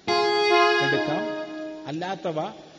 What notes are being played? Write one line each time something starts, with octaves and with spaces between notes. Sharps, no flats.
F4 G#4
F4
D#4